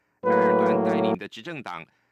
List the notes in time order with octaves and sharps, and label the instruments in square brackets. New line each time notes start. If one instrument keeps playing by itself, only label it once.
[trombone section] A2 F#3 A#3 B4